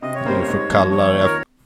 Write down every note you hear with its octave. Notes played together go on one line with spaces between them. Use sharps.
C3 D#5
C#5
G3 A#3 C#4 C5
C#5
G#2
F3 A#3 C#4
F2 C#5
D#3 A#3 F4
A#4